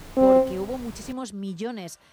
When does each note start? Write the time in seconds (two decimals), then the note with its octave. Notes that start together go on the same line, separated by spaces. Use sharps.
0.17 C4